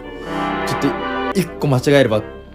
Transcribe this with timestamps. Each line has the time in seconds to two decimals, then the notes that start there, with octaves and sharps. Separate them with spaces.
0.24 E3 G3 D4 F4
1.00 C4 G4 B4 D5